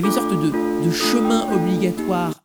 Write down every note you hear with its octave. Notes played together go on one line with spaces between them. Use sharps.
A3 D4 F4 A4 D6
A3 D4 F4 A4
A3 D4 F4 A4 D#6
G5
A3 D4 F4 A4
A#3 D#4 G4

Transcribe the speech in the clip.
avait une sorte de, de chemin obligatoire